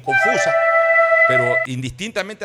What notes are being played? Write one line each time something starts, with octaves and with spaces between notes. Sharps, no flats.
G5
E5
D5
E5